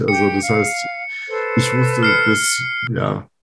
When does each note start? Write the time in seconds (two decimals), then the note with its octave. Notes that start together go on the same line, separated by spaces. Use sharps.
0.08 G4 G5 C#7
0.40 F5
1.28 A4 B4 C5
2.03 F6 C7 C#7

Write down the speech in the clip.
Also das heißt, ich wusste bis ja,